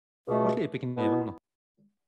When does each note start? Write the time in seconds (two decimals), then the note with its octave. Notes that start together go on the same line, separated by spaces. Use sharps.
0.27 C#2 B2 A3
0.95 B2 B3 E4